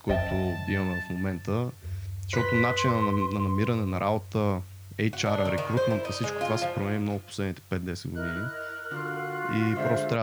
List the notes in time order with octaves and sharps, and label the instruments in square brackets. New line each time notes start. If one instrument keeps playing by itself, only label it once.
[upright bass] F#2 [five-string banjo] D#5 E5 G5 [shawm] A5
[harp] B4 B6 [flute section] C6
[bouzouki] F#4
D4
D#3
D#3
C5
E4
D#4
G#3
F4
F3
[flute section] E4 D#5 [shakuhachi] A#4 [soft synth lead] F#6
[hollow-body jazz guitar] D3 [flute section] F4 F#4
[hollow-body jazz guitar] D3 G#3 D4 [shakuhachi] C5 [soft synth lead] E5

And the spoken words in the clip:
който имаме в момента, защото начина на, на намиране на работа, HR, рекрутмента, всичко това се промени много в последните 5-10 години. И просто трябва